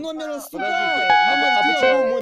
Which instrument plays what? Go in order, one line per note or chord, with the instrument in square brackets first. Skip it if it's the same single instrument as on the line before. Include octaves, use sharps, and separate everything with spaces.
[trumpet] F#5
[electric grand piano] G#5
C5